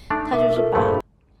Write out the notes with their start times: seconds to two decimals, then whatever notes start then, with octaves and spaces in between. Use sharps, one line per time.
0.10 A3 D4 D#4 D5
0.33 B2 A#4 E5 D6
0.56 F4 A4
0.75 G2 A#2 A3 G#4 C5 B5